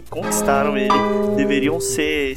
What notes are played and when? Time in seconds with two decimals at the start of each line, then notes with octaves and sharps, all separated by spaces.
0.22 E3 G#3 C4 D#4
0.90 G4 B4 B5 D6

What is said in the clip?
conquistaram ele deveriam ser,